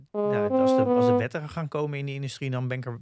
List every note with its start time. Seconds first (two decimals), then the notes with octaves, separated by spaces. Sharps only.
0.14 G#3
0.50 C4
0.86 B3